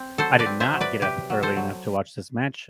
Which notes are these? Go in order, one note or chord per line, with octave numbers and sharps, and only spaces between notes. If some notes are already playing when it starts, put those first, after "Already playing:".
Already playing: C4
F#3 A4 C5
B4 D5
C4
C5 E5
F#3
B4 D5
C3 G4 B4
F#3
A4 C5
F#3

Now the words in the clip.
I did not get up early enough to watch this match.